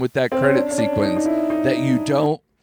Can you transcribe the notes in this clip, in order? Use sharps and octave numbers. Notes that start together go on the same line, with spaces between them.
C4
C#4
D4
C#4
D4
D#4
D#4
E4
D#4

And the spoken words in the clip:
with that credit sequence that you don't